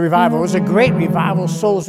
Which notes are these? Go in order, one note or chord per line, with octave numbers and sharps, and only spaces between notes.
A#3
F#3 G#3
D#3 F3 A3
E3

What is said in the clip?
revival. It was a great revival. Souls